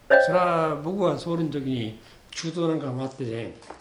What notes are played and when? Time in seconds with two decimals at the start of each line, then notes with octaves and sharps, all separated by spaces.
0.10 C5 C#5 D#5 F5 G5